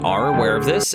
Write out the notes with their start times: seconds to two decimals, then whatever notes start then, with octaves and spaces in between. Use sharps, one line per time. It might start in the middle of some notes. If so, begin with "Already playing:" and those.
Already playing: D2
0.08 F5
0.20 G#5
0.24 G5
0.34 D2
0.40 A#4
0.47 G#4